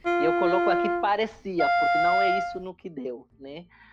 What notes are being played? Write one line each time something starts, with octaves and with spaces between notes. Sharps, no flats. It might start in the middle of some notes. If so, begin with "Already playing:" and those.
F4
F5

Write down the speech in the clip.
E eu coloco aqui parecia, porque não é isso no que deu, né?